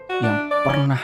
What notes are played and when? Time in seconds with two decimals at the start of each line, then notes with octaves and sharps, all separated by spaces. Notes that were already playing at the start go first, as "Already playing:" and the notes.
0.09 F#4
0.23 D4
0.51 D5
0.69 C#4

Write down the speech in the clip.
yang pernah